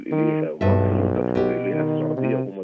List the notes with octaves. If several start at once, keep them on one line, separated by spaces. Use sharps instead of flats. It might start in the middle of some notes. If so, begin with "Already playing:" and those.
D#3
B1 G2 E5
B2 G4
D#3
C3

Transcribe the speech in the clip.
إليها مصر وتدخل إليها السعودية وهما